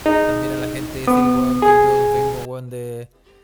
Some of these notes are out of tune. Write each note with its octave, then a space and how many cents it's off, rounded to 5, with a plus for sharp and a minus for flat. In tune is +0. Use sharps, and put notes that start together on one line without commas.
D#4 -10 G#4 +0
B3 +20 D#6 -35
G#4 +5 G#5 +0